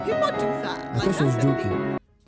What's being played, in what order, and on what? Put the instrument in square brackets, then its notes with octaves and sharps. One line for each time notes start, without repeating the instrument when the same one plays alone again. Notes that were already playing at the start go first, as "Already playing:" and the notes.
Already playing: [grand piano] C#2 C3 F#3 C#4 E4 [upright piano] E5 F#5
[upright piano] D#5
[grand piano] C#3 E3 C4 E4 [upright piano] G#4
[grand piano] F#2 D#3 G#3 D#4 [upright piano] F#4
[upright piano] E4
F#4
[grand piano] C#2 C#3 G#3 C#4 E4 [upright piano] F#4